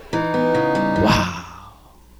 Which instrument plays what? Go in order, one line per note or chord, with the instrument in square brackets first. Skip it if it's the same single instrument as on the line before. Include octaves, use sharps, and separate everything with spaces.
[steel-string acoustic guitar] E3 [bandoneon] D#4
[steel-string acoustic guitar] B3
C#3
G3
E3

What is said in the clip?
Wow.